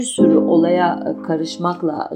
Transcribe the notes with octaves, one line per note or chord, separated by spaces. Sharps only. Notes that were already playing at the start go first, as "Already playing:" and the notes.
G#3 C4 D#4